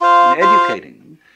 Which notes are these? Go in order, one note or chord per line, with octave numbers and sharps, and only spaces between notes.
F4 C5 F5
F4 C5 F5